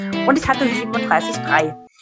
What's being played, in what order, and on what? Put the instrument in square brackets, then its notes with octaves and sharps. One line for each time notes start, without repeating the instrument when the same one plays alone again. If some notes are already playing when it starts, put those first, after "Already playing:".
Already playing: [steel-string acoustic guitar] G3
[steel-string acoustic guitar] E3 [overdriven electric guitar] E4
[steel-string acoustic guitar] C3 [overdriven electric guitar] B3
[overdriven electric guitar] A#3
B3
[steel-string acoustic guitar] A3 [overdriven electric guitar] C4
[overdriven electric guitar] E4
[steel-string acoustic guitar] B2
[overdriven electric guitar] E4